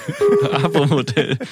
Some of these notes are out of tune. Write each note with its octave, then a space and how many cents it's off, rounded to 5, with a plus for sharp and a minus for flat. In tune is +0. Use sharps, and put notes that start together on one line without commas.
G#4 -25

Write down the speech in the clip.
Abo-Modell,